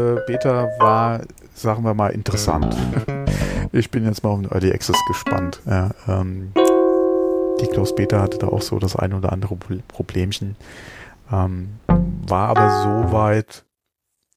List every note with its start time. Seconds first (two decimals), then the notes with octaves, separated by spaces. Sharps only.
0.17 C5
0.34 D#5
0.60 D#5
0.80 A4 C5 A5 C6 C#6
2.33 G#2
2.47 D2
2.62 A1
2.78 B1
2.92 A2
3.08 C#3
3.27 G1
3.40 F#1
3.55 F#1
4.94 B5
5.26 C#4
6.56 E4 F#4 C5
11.89 G1 F3
12.56 F#4 G#4
13.03 F2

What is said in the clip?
Beta war, sagen wir mal, interessant. ich bin jetzt mal um den Early Access gespannt. Ja, ähm, die Closed Beta hatte da auch so das eine oder andere Problemchen. Ähm, war aber soweit